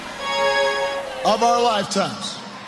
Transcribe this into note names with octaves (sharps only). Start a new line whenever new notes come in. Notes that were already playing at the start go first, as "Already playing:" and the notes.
G#4 C#5 A#5 G#6
C5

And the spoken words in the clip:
of our lifetimes.